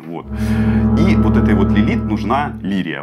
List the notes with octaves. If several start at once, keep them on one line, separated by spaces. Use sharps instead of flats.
C#2 A2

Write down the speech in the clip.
Вот. И вот этой вот Лилит нужна Лирия.